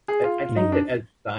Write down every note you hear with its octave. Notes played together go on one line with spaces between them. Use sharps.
G#4
F4
D#4
D4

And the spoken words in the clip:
Y